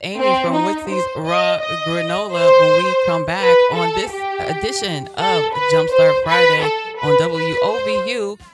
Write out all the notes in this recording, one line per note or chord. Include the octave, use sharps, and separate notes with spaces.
C4
D#4
C5
D#5
D#5
C5
B4
A4
G4
A4
B4
C5
B4
A4
B4
B4
C5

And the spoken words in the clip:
Amy from Witzy's Raw Granola when we come back on this edition of Jumpstart Friday on WOVU